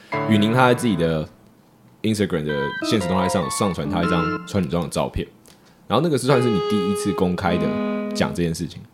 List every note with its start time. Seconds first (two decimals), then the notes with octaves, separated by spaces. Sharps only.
0.12 A2 D3 C#5 E5 B5 C7
2.49 B5 G6
2.82 D#4 E4 D#5 E5
3.01 C5 F5 A#5 B5
3.43 A5 C#6
3.85 G#3 D4
4.03 F3 D#4 A4 C6 E6 F6
6.29 G#4
7.45 G#3 B3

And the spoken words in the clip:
雨宁他在自己的 Instagram 的现实动态上有上传他一张穿女装的照片，然后那个是算是你第一次公开的讲这件事情。